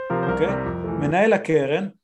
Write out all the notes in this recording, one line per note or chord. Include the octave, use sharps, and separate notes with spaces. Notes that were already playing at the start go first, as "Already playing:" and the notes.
Already playing: C5
C3 F3 A#4
C5
C2 A#4
C3 G3
F2
E3 A3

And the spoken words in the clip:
אוקיי? מנהל הקרן,